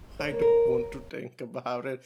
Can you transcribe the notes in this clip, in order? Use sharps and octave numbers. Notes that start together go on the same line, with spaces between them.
C#5
A#3
A#4